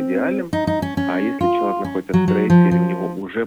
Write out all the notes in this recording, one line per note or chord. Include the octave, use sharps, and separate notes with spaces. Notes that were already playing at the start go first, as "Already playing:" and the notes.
Already playing: C4
D#4
D#4
C#4
C#4
F4
C#4
F#3
F#3
F3
F3